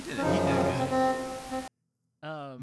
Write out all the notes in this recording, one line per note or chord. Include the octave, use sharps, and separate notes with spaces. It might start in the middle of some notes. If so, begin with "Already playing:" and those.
C#4
F#2 C#3 F3 D#4
C#4
C4
C4
C4
C4